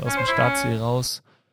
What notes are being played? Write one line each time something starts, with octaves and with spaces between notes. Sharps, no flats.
C#4
C5
E4
C#4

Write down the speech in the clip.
Aus dem Startziel raus,